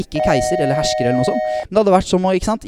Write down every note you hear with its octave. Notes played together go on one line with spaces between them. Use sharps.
D#5 F#5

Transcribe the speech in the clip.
ikke keiser eller hersker, eller noe sånt, men det hadde vært som å ikke sant,